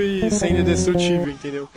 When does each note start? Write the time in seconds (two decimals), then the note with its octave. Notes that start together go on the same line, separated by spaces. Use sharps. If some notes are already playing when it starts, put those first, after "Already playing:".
0.22 A3
0.31 G#3
0.41 G3
0.50 F2 C3 F#3
0.95 F3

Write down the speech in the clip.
e sendo indestrutível, entendeu?